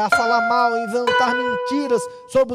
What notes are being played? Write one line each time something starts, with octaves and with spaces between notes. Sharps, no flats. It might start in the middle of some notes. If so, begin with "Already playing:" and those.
F5
B4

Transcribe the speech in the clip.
a falar mal, inventar mentiras sobre